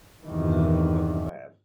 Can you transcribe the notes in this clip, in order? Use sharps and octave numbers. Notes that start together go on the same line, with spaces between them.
E2 G2 C3 D#3 E3